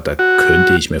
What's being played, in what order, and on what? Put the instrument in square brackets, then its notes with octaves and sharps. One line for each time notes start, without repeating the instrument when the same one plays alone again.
[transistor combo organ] F#4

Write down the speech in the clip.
da könnte ich mir